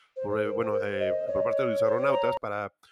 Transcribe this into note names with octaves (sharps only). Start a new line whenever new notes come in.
C5
C5
A#4
C5
C5
D#5
C#5
C5
C#5
A#5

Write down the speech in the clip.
por eh, bueno, eh, eh, por parte de los aeronautas para